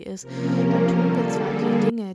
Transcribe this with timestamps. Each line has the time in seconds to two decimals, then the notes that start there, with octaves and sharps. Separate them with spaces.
0.21 C3 F3 A#3 C#4 A#4
0.58 A#4
0.93 D3 G3 A#3 A4
1.28 G#4